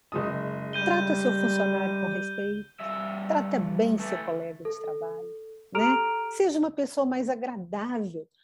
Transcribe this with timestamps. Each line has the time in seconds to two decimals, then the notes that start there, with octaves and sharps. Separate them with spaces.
0.12 F#1 G#3 D#6
0.73 G3 G6 D#7 G7
2.80 G2 E5
4.00 E3 A3
4.65 A4
5.75 G4 A4 A#5 F6 D7 F7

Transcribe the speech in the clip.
Trata seu funcionário com respeito. Trata bem seu colega de trabalho. Né? Seja uma pessoa mais agradável.